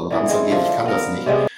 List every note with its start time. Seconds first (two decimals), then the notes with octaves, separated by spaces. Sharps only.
0.10 D3 E3 B3
0.29 G#3 C4
0.50 D3 F3
0.86 B3 A#4
1.26 C3 G3 G#3 B3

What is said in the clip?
Und ranzugehen, ich kann das nicht,